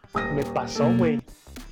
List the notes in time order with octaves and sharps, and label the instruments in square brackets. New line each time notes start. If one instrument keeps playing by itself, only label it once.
[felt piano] D#1 D#6 A#6
[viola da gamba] A#3 [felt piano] A4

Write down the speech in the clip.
Me pasó, güey.